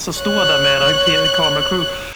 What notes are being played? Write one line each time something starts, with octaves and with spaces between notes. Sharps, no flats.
C#5 F#6